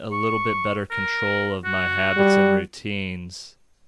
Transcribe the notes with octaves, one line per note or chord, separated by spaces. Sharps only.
C#6
A#4
F#4
G3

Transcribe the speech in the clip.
a little bit better control of my habits and routines,